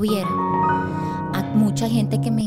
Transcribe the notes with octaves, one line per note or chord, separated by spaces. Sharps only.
F#3 D#6
C#6
F#2
A#5
G#1 A#5
D#6
F#2 F#6
D#3
G#1
C#3
C#2
C#2
C#2
C#3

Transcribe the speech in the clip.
viera, a mucha gente que me